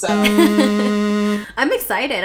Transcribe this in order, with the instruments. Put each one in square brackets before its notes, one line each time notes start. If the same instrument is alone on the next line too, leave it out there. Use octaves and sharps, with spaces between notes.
[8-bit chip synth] G#3